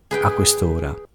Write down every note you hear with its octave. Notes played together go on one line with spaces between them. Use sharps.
G#4 B4 G5